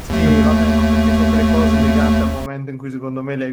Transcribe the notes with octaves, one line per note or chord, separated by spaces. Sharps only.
D#2 A3